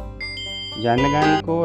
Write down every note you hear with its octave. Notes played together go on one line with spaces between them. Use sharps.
C7
G7
B4 F7
G#3 G4 D#6 G#6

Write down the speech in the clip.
जनगण को